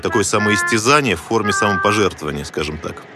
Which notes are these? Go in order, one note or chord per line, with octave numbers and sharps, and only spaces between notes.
E4
F4
G#4
G4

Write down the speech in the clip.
Такое самоистязание в форме самопожертвования, скажем так.